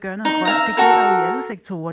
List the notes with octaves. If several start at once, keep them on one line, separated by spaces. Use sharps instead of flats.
D#4
E5 F5 A#5
F#4 A4 A#4